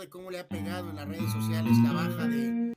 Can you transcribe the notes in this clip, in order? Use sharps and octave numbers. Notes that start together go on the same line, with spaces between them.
G2
A2
A#2
F3
A#3